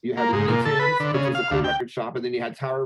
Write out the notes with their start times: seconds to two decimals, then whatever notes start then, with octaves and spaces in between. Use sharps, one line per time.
0.17 A#3
0.33 G#2
0.48 A#2
0.65 A4
0.79 B4
1.00 D3
1.14 C#3
1.35 F5
1.51 D2
1.64 G5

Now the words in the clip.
You had Looney Tunes, which was a cool record shop, and then you had Tower